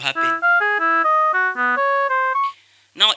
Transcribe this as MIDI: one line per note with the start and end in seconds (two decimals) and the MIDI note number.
0.16 0.34 64
0.43 0.60 77
0.61 0.76 68
0.80 1.00 64
1.04 1.30 75
1.34 1.50 66
1.57 1.76 59
1.77 2.09 73
2.10 2.30 72
2.35 2.47 85